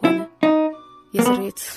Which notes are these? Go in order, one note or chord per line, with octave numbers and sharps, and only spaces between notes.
E4
D#4
A#3
B3